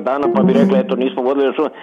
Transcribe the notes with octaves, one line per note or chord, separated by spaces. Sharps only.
F4
G#3
F#3
A#3
G3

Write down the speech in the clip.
dana, pa bi rekli, eto, nismo vodili računa.